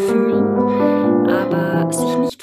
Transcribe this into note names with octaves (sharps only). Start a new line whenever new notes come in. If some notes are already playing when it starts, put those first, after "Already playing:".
Already playing: G3
A#3
G#2
B3
D4
A#2
C4
E3
E3
B3